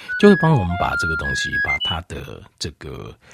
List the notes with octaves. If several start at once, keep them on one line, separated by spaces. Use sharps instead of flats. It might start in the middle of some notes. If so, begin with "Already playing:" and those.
F#6
G#6
G#5
F5
F6
G#6
G#6
C7
F#7